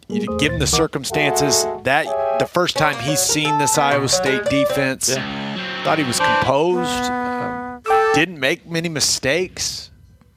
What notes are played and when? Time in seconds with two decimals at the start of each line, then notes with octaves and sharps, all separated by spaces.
0.10 G3 G#3 A#3 G#4
0.27 E2 A3 G#4 C5 D#6
0.47 D2 A#2 C5 A6
0.58 D2 C#3
0.73 C2 E3 A#4 D#5 F#5 D6
1.11 G#3 A3 F#4 A4 E5 F#5
2.05 G4 G#4 C#5 E5 G5 G#5
2.76 C#4
2.93 A#3
3.08 F#3
3.29 A#4
3.45 A4
3.74 B3
3.91 B2
4.12 F#3
4.26 G#3
4.46 D5
4.69 C4
5.16 C#2
5.56 F#3 C4
6.20 E3 D4 C5 D6
6.71 B3
7.86 A4 G5 D6 E6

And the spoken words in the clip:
You, given the circumstances, that the first time he's seen this Iowa State defense, yeah. thought he was composed. Um, didn't make many mistakes.